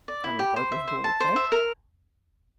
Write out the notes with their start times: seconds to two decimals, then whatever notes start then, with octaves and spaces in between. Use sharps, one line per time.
0.08 D5
0.24 E4
0.39 G4
0.56 C5
0.72 E5
0.88 C5
1.04 A5
1.20 C5
1.36 E5
1.52 A#4